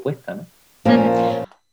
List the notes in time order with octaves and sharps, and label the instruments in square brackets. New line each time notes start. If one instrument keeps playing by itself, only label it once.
[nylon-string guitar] A#2 F3 A#3 C#4